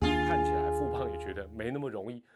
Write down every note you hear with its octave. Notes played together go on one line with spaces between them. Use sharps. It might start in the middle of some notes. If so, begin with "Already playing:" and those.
D#2 D4 F4 G#4